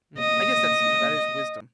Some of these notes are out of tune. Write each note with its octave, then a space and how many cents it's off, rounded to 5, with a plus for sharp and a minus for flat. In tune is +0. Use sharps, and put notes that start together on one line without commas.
D#5 -5